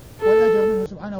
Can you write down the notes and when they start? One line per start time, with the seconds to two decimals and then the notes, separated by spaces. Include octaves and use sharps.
0.21 A4